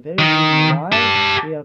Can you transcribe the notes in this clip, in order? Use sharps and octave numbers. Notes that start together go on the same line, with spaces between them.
D#3
G4 A5